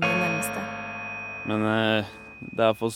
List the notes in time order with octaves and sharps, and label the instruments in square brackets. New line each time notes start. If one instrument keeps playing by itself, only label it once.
[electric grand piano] G#1 A3 C#5 [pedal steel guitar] F5 C#6 [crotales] D#7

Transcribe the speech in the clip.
med de nærmeste. Men eh, det er iallfall